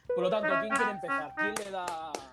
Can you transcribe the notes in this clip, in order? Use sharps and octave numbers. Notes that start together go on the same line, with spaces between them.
B4
C#5
D#5
D#4
C#4 E5
C#4 G5
B3
C#4
D#4